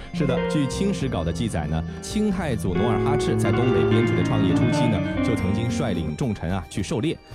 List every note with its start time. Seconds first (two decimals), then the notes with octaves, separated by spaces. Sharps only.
0.13 F3
0.21 C5
0.29 B4
0.37 A#4 C5
0.57 C3
1.01 E2
1.44 E2
1.88 G3
2.31 E2
2.75 A2 F#4 G#4
3.19 A2
3.45 F4
3.53 F#4
3.62 A2 F4 G4
3.91 D#4 F4
4.06 E3
4.21 C#4 D#4
4.50 D3 D4
4.61 D#4
4.72 D4
4.83 D#4
4.93 F#2 D4
5.06 D#4
5.17 C4 D4
5.36 F#2 A#3 C4
5.81 F#2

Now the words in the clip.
是的，据《清史稿》的记载呢，清太祖努尔哈赤在东北边陲的创业初期呢，就曾经率领重臣啊去狩猎，